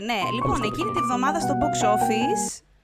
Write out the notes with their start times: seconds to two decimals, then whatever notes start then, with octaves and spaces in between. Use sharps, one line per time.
0.22 B2 C6
0.41 C#6
0.51 B2
0.61 D#6
0.81 A#3 D6
0.97 D6
1.12 G3
1.27 G5
1.41 B2 F#5
1.61 F5
1.72 B2
1.81 F#5
2.01 A#3 G5
2.21 G#5
2.31 G3